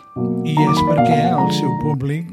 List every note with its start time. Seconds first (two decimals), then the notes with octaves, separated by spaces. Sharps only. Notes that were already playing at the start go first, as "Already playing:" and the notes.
Already playing: D6
0.16 B2 F#3 A#3
0.57 D#3 F#3 A#3 A#5
0.67 D6
0.77 B5
0.87 D5
0.98 B2 A#3 F5
1.11 F5
1.24 F#5
1.38 D3 F3 G#3 A#5
1.78 A#2